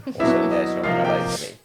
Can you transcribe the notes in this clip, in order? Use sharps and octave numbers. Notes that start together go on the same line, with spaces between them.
B2 F#3 B3 D4 E4 E5
D#5
C3 F3 A#3 D#4 F4 F5
G4 G5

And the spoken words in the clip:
Consolidation, travail, famille.